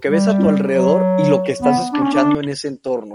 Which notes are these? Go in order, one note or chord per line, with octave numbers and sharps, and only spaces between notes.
G3
F#3
B3
D4
C#4
D4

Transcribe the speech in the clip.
que ves a tu alrededor y lo que estás escuchando en ese entorno.